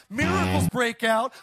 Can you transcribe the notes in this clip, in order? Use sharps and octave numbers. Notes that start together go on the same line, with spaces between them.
F#2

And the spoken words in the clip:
Miracles break out.